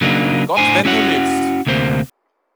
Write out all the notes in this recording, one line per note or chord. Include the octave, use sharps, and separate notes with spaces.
C#3 F#3 A#3 D4 D#4
A2 A#3 D4 C5 G#5
C#4 E4 F#4 C#5 F#5
D2 C3 A#3 C5